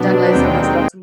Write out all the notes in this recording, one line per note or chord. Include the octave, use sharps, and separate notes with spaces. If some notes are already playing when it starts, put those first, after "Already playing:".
Already playing: B2 F#3 B3 D4
D#2 D#3 G#3 C4 D#4 G5